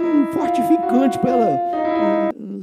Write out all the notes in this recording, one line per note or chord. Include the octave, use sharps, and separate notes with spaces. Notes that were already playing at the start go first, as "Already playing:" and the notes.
Already playing: D#4 E4
F4
F#4
F4
D#4
E4
D#4